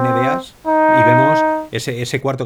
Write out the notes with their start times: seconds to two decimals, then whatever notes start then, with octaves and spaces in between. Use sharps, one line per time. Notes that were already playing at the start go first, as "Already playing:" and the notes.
Already playing: C4
0.67 D#4